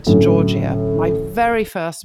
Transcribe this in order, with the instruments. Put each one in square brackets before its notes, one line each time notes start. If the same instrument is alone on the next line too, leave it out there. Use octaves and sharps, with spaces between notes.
[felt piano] A2 D3 F#3 C#4